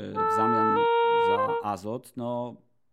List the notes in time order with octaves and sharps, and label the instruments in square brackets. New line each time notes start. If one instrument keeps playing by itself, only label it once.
[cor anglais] A4
A#4
C5
A#4